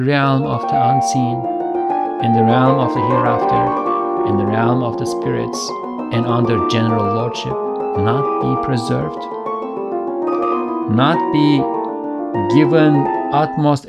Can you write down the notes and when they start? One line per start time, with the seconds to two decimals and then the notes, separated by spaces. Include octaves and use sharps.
0.23 A#3 E6
0.34 E6
0.39 A#3
0.44 D#6
0.53 A#3 C#6
0.63 G5
0.69 A#3 F5
0.83 G3
0.98 G3
1.14 E4
1.29 F3
1.44 D#4 F5
1.60 D#4 F#5
1.74 F4 G5
1.89 D4 G#5
2.05 A3 G#5
2.20 C4 G5
2.35 A3
2.50 A3 C5
2.66 A#3 C5
2.81 D#4
2.95 F#3 B4
3.10 D4 C5
3.25 A#3 F#5
3.41 G3 G5
3.56 D4 G5
3.67 C#6
3.72 G3 D6
3.86 F4 C#6
4.02 D4
4.17 F#3
4.31 C4
4.47 G#3 C6
4.63 F3
4.77 A#3
4.92 C#4
5.07 A#3 C6
5.23 A#3 B5
5.38 B3 C6
5.52 G#3 C#6
5.68 F#3 C6
5.83 B3 C6
5.98 D#4 E6
6.13 F3 D#6
6.29 F#3 D#6
6.44 A3 D6
6.59 D#4
6.74 D#4
6.89 A#3 D6
7.04 A#3 E6
7.19 A3 D#6
7.34 A3
7.50 G#3
7.64 C4
7.80 G#3 E6
7.95 G#3 D6
8.10 G3 D6
8.25 E4 D#6
8.40 A#3 D6
8.56 A#3
8.71 B3
8.86 G#3
9.01 A#3 C6
9.16 A#3 B5
9.31 A3 C6
9.46 A3 C#6
9.62 C4 E6
9.77 G3
9.91 F4
10.07 C#4
10.22 D#4
10.27 D#6
10.32 D6
10.38 A#3 D#6
10.52 B3 C6
10.68 E4
10.82 B3
10.98 B3
11.14 F#3 A#5
11.28 E4
11.43 G3
11.58 A#3
11.74 A3
11.88 D4
12.04 D4
12.18 F4
12.34 F3 A#5
12.49 F3 B5
12.64 C4 E6
12.79 A3 D#6
12.94 G#3 A#5
13.05 E4 A5
13.14 E5
13.24 C4
13.41 E4